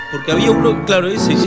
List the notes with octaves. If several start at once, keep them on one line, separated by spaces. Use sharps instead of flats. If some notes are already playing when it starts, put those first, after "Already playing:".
Already playing: A6
D2 C#3 E3 A3
E2 B2 F#3 A3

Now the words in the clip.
Porque había uno, claro, ese, Sí.